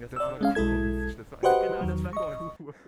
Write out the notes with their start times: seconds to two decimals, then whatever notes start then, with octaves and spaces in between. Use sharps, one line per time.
0.16 D5 E6
0.41 G#3 C#4 F5
0.55 B1 G#3 E4 A4 G#6
1.43 F#4 G4 B4 C5 D#5 F#5
1.81 E2 D#3 F#3
2.13 D#5 C#6